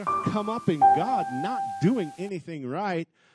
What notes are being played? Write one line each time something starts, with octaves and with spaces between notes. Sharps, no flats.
D6
G5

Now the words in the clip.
come up in God not doing anything right